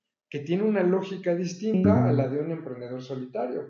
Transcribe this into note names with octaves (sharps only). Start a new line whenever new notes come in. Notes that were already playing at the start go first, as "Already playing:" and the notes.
F#3
G2
B2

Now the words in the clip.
que tiene una lógica distinta a la de un emprendedor solitario.